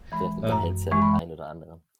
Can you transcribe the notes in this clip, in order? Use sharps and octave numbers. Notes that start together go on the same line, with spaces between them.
E3 G#3 B5
F#2 A#5
E3 G#3 C#6
B5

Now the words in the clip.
Vielleicht unterhält's äh, ja den einen oder anderen.